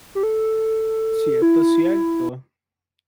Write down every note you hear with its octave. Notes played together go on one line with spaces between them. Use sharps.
G4
A4
E4